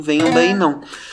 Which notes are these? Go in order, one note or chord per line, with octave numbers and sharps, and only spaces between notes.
E3
C4
B3